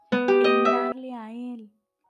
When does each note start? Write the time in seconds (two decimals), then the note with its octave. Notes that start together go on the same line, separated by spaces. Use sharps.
0.12 B3
0.28 G4
0.44 D#5
0.65 E5